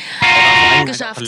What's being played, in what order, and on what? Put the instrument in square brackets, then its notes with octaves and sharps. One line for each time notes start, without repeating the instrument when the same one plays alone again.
[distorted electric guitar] F4 F#4 [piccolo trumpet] A#5